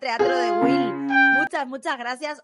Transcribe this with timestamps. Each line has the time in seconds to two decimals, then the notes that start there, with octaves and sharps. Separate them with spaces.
0.19 F4 G#4
0.61 C#3
1.09 G5